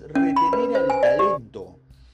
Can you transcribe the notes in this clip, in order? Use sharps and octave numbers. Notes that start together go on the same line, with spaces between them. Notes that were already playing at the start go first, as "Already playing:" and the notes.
C#4
B5
B4
C5
G#5
D5
G4